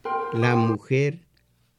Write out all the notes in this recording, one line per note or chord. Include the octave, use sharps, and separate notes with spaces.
A#4 G5 C6
A#4
D6
G5 C6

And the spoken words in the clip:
La mujer